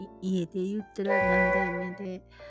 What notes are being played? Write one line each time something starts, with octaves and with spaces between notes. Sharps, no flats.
B4 C#5 G5